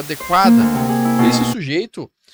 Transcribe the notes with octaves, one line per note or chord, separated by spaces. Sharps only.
C5
A#3
D2
C3
G#4
E4
B2
D#4